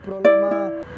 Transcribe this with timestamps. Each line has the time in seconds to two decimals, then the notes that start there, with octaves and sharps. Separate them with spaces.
0.25 E4 D5
0.51 E4